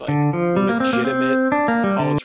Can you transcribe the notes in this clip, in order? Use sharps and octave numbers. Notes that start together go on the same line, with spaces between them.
D3
F3
G3
A#3
C4
A#3
C4
D4
A#3
G3
D3